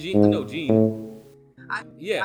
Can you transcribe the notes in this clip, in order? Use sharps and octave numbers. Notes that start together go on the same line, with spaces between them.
G#2
A2